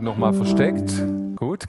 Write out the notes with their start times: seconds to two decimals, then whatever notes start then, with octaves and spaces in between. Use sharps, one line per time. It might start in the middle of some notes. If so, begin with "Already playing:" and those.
Already playing: C4
0.18 G3
0.45 G3 E4
0.71 G2
0.98 D4